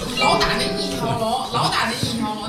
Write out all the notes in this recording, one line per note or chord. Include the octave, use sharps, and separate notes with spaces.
F#3 G4 G#4 E5 D7 F7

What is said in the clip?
老打那一条龙，老打那一条龙。